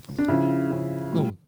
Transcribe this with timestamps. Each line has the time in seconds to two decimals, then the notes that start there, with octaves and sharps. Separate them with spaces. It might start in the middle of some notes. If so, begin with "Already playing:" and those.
0.18 D4
0.28 C#3 F3 E4
0.70 C#3 F3
1.12 A2 G3 F4